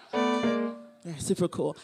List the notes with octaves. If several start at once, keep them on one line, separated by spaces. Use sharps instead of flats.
A3 B3 D5
G#3 A#3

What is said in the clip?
They're super cool.